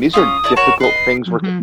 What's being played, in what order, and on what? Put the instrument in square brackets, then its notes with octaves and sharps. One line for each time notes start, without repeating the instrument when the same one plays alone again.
[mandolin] C#4 E4 F4 [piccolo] D#6
[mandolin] E4 D5 A5
[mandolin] F#4 A#4 C#5 [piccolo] E7
[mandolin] B4 D#5 [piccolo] C7